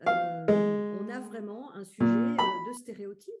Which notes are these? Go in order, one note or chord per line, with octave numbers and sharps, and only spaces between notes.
F5
G#3
A#2
B5